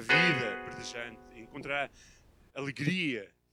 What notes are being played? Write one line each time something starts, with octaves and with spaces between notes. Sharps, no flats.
B3 F#4 G#4 B4 C5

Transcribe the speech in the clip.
vida verdejante, encontrará alegria.